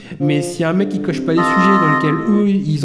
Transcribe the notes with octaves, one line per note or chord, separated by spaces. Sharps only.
F3
D3
C3
F4 A4 D#5
A2
A#2